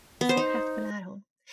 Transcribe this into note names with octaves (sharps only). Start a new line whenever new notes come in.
B3
C5
D#4